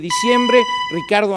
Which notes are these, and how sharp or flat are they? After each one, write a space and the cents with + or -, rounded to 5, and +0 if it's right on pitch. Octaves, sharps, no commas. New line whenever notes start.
B5 +10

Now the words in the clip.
diciembre, Ricardo